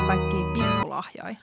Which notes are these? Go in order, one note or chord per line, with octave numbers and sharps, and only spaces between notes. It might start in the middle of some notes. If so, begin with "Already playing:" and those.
Already playing: D#2 D#3 F#3 B5 D#6
A2 G3 B5 D#6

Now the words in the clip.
kaikki pikkulahjoja.